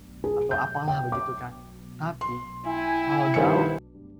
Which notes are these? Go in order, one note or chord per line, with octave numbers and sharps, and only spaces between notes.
G#4
G6
G5
D6
C6
E4 E5 G5 G#5
G2 D#3 B3 C5 C#7